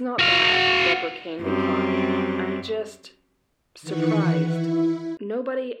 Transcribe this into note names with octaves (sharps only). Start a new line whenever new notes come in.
F#4 F5
F#2 G3 C4
D#3 E3 B4 F#5 C#6
E4